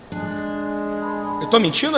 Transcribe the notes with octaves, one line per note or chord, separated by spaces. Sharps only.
G#3 D4
A5 B5